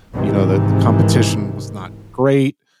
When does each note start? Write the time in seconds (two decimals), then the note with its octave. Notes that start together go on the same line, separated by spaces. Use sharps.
0.14 G#1 G#2 C3 D#3 E3